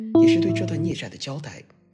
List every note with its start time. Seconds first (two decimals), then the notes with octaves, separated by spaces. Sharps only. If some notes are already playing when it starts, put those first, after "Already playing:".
Already playing: A3
0.15 A2 E4
0.49 A2